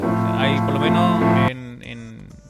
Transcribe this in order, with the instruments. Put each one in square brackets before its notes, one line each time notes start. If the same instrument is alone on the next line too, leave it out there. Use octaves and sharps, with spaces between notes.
[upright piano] A2 F3 A3
A2 F3 A3
A2 F3 A3
A2 F3 A3